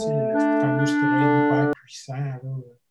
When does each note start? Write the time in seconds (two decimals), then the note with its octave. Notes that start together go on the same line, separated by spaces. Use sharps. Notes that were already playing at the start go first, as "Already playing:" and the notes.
Already playing: A3
0.34 D4
0.77 D4
1.20 D3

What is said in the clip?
fameux stéroïde hyper puissant.